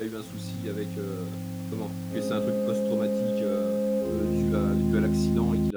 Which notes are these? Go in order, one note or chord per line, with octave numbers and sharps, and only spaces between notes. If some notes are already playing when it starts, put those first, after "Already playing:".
G#2 F3 C4
G#3 C#4 G#4 C5
D#2 D#3 G#3 C4 F4